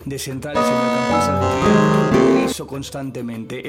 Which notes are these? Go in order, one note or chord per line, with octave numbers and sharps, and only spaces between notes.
A#3 B3 C#5 D#5 D#6
F#2 D5 G#5 E6
C3
D#3 F#3 G#3 D#6 G#6
A#2 A3 C4 G4